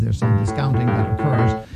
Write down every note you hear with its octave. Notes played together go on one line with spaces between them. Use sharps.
G2
A2
A2
G2
A2
A2
B2
A2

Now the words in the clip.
There's some discounting that occurs.